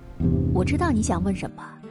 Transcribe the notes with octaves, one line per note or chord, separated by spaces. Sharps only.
E2 G2 C3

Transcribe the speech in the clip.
我知道你想问什么，